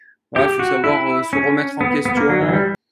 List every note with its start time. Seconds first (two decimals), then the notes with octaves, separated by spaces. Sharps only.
0.36 G4
0.59 F#4
0.84 E4
1.33 C#4
1.81 B3
2.05 B3
2.17 A#3
2.29 F#3
2.41 E3
2.49 F#3
2.53 G3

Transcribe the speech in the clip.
voilà, faut savoir se remettre en question.